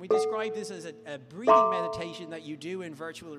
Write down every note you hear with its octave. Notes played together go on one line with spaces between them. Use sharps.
A4 F#5
A4 E5 F5 A#5 C6 D6